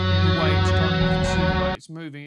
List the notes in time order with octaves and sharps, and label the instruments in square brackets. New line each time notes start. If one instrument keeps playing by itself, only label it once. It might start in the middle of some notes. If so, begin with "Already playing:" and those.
Already playing: [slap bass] F#2 [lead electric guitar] F#3
[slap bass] E3
F#2
D2
E3
E1
E1
D2